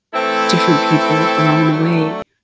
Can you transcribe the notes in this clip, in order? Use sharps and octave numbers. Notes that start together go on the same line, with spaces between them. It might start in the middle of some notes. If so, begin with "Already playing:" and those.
E3 A3 C4 E4 A4
F#3 A3 D4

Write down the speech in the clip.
different people along the way,